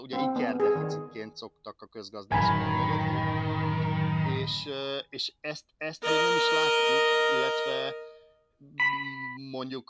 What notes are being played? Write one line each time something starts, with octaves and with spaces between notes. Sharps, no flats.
C4
B3
G#4
D#3
D1 F#2 D#3 F#3 G#5 B5
A#4 D#5
B5